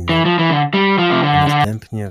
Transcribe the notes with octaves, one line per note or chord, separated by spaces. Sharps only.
E3
F3
E3
D3
G3
F3
C3
D3
D3